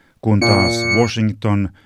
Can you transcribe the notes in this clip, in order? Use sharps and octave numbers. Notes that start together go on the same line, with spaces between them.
A#2 C#7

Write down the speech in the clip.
kun taas Washington